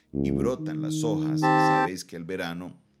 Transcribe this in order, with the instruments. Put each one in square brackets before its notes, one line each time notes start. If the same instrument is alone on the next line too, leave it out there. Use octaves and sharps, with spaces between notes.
[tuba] C#2
D#3
[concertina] C4 G4 A5